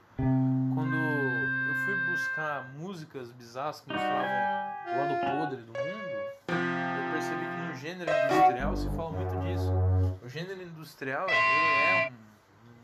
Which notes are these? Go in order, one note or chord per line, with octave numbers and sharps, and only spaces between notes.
C3
C5
G3 D#4 F#4
G4 G#5
F4
C#4 F#4
C#5
C3 F3
C5 D#5 E5
C#3 F#4 D5
G1
F#2
E5 C6